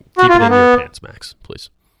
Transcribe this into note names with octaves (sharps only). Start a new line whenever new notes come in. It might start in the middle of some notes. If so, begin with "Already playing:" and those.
F#4
F4
A#3
B3